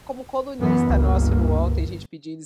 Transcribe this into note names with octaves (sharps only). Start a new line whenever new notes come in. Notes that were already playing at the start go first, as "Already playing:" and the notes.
F#2 E3 B3
G1 C#2 A#3